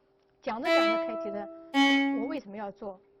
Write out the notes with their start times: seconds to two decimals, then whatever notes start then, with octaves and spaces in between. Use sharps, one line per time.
0.66 E4
1.74 C#4